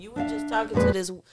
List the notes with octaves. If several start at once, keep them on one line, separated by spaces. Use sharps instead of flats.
D4 E5 F5
F2 A#2 G#3 B4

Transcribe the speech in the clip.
You were just talking to this